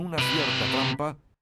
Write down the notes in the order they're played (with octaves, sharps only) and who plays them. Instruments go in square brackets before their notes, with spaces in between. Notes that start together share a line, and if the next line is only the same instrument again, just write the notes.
[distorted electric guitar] C3 B4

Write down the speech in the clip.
una cierta trampa,